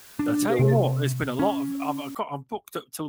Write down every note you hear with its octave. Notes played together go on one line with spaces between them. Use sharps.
D4
C3
C#4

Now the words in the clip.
I tell you what, it's been a lot of I've, got I'm booked up till